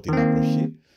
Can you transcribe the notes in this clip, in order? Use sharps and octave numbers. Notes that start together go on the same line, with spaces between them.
D#3 A#3 C4